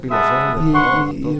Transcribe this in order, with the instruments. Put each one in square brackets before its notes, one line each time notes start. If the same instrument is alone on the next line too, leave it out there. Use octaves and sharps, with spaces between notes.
[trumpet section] G#3 E5 F#5 A5 B5 D#6
B4 F#5 C6 C#6